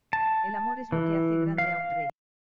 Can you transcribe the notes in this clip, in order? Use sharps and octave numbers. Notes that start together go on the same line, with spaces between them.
A5
E3
F5